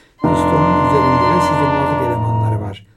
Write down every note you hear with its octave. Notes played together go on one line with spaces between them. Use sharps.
F1 D4 A#5 C6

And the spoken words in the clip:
Pistonun üzerinde de sızdırmazlık elemanları var.